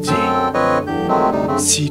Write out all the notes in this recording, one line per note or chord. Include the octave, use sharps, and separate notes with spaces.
F#2 C4 A4 G5
F3 C4 B4 C#5 D#5
E2 G4 G6
D#3 F3 F#3 G#3 A3 C4
D2 C3 G3 D#4
C#3 A3 C4